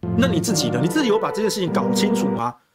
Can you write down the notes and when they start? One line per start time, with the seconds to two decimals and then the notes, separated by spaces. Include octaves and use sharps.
0.03 F2 A2 F3
0.48 D#3 F#3 D4 F4
0.85 A4 B4
1.67 A#2 G3 A#3 B3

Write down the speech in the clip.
那你自己呢？你自己有把这件事情搞清楚吗？